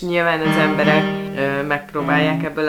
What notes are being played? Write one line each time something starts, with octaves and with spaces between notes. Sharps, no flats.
D#3 G3
D#3 G3
C#3 E3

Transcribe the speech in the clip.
nyilván az emberek ö, megpróbálják ebből